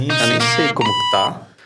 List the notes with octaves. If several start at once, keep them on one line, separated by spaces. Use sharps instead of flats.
D#4
A#3
A#5 B5